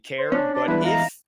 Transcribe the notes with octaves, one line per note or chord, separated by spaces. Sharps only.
C5
C#4 D4
D4
E2 G3 G#3 D4 E4 B4
D#5 F5 A#5